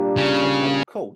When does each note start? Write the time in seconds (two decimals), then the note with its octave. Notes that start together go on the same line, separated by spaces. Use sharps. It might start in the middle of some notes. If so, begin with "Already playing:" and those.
Already playing: A#2 G3 A#3 D4
0.17 C#3